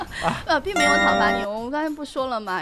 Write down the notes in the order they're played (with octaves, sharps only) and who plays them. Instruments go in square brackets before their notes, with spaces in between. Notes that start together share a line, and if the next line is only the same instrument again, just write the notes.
[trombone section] B1 F#2 G3 [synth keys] F5 A#6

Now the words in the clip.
啊。呃，并没有讨伐你，我们刚才不说了嘛。